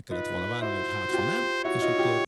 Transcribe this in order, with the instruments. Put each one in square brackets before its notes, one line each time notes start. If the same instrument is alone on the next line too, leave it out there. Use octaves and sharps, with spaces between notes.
[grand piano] D#4 F4 [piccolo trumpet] B4
[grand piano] E4 F#4 [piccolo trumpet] C5
[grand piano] F#4
F4 G4
[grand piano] E4 F#4 [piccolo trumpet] C#5
[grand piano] D#4 F4
F4 G4